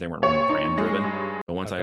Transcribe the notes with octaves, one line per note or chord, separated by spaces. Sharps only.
A#2 C#5
D#4
G#3
G2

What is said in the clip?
They weren't really brand driven. But once okay.